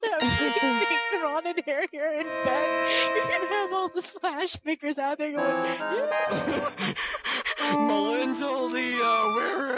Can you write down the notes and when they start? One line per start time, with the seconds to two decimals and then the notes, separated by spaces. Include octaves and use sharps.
0.21 A#4 F5 A#5
2.22 E4 C5 D#5
5.37 E3 F3 C4 E4 C#5
5.80 G#3 D#4 F6
5.95 A3
6.11 G5 G#5 A#5 C6 D#6
6.27 E2 G2 C3 G6
7.60 D4
8.14 E4
8.60 E4
8.94 D6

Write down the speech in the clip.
that phrasing. Ron and Harry are in bed. You're gonna have all the slash makers out there going, yeah. Melinda, Leo, where